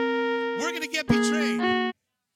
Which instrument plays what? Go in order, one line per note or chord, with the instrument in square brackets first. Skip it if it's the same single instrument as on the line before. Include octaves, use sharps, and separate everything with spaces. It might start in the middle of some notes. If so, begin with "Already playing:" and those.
Already playing: [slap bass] C4 [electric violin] A#4
[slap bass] A#3 [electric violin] G#4
[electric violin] F#4